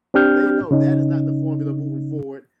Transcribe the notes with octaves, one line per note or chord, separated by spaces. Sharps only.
C4 D4 G4 F6 G6
C#3 C#4 D#4